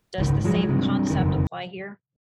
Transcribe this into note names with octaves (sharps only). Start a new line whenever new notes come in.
G#1 C#2 D#3
F3 F#3 G#3
G2 C3
F#1 F2 D#3